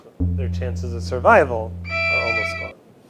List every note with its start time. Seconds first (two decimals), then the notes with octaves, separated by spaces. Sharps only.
0.20 F2
1.86 E5 D7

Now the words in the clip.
their chances of survival are almost gone.